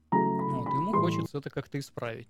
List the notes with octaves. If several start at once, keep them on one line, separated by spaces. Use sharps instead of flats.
C#3 F#3 A3 A#5
B5
B5
A2 E3 G3 C6